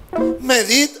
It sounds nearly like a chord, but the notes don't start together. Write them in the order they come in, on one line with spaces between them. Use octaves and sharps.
F#4 E4 A#3 C5